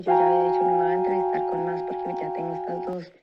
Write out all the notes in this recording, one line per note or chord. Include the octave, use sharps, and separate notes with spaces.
F#4 F5 G5 G#5 A#5